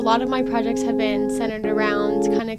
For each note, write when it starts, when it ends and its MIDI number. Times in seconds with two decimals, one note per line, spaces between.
0.01 1.49 60
0.01 1.49 68
1.64 2.39 56
1.64 2.39 61
1.64 2.39 65
1.64 2.39 68
1.64 2.39 69